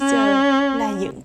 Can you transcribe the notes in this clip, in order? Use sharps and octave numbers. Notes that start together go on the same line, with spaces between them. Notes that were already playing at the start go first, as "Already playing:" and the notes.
Already playing: C#4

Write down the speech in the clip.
giờ là những